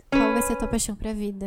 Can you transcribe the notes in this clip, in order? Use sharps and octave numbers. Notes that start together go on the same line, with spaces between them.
C#4 B4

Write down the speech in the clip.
Qual vai ser a tua paixão pra vida.